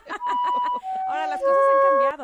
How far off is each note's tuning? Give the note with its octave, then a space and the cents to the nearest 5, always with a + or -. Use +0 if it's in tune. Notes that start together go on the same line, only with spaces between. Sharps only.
B5 -10
F#5 +40
C#5 -20